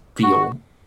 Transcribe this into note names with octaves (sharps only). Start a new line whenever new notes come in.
F#4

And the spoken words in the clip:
feel,